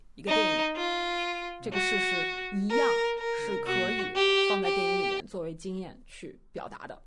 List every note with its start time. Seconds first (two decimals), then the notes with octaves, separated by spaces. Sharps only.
0.27 D#4
0.76 F4
1.73 F#4
2.70 A#4
3.19 A#4
3.67 F#4
4.15 G4
4.64 G4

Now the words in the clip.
一个电影，这个事实一样是可以放在电影里面作为经验去表达的。